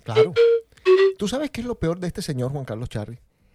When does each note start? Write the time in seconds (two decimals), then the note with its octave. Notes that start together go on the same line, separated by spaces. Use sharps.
0.15 A4
0.36 A#4
0.86 F#4
0.97 G4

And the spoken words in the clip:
Claro. ¿Tú sabes qué es lo peor de este señor Juan Carlos Charri?